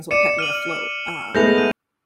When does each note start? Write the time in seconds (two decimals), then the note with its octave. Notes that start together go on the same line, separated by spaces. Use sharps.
0.11 D5 C#7 D#7 E7
0.39 F6 D#7 F#7
1.35 G#3 A3 B3 G6 A#6 F7
1.58 D#7